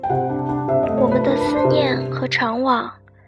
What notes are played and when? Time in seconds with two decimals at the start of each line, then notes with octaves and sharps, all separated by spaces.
0.03 G5
0.10 C3 F#5
0.30 D4
0.49 D4
0.68 C3 E5
0.83 A3 D#5
0.97 C#5
1.07 F3 B4
1.26 D4 A#4
1.40 B4
1.46 D4
1.55 C5
1.65 C3
1.70 A#4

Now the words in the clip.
我们的思念和长网，